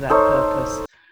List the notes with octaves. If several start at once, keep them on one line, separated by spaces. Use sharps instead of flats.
D#4 A4 C5 C#5